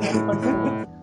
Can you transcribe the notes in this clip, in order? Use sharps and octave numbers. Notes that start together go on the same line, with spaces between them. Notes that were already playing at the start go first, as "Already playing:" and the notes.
Already playing: A2 G#3
A2
A2